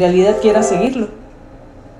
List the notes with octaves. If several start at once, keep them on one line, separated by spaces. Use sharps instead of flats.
G4
A4 C5
G4
F5
E5